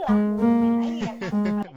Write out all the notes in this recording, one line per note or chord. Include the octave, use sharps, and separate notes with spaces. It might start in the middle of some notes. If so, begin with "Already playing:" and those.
G#3
A#3
G#3